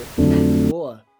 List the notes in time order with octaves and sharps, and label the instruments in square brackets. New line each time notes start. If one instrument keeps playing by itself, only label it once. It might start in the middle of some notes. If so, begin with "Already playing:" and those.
[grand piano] F2 D3 F#3 A3 D4